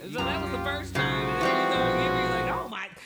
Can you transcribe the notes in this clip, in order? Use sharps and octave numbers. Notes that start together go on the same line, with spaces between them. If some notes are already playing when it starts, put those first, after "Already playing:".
C2 F#2 F4 G4 A#5
B1 G#2 C#3 F3 F#4
E3 G3 C4 C#6
A#1 B2 C5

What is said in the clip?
So that was I'm the first time, and then when you saw it again, were you like, "Oh my,